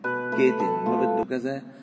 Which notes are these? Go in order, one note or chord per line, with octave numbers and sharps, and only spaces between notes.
B2 B4
A3 B4
B2 A4
A3 F4